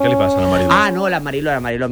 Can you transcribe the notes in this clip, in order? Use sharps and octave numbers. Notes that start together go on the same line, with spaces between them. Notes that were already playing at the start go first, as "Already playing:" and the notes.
Already playing: C#4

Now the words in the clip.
Què li passa a la Mariló? Ah, no, la Mariló, la Mariló.